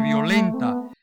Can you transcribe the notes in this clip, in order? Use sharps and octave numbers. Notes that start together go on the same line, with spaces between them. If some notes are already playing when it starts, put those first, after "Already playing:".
Already playing: A3
C4
B3